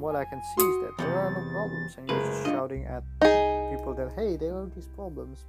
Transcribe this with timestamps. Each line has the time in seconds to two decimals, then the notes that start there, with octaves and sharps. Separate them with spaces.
0.10 G#5
0.57 F#4 C6 D#6 C#7
0.99 E2 A2 C3 A6
2.09 F#1 G#3 A#4 B4
2.45 G2 D4 F4 D#5
3.21 D#4 G#4